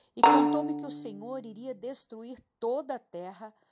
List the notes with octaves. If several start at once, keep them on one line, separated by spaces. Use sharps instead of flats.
D3 A#5